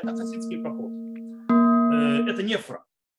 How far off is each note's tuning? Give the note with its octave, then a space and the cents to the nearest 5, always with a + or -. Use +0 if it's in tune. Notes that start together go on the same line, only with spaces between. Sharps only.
A#3 -30
A#3 +20